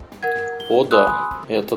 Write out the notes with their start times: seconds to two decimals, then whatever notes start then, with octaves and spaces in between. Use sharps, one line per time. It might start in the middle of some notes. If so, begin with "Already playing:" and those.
0.23 A#4 F#5 G#6
0.60 G7
0.91 G#5 B5 C6 D#6 E6 F#6